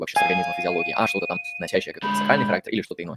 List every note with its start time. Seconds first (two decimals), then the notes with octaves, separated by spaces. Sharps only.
0.16 F5 G#5 D#7
2.03 D3 G#3 B5 G6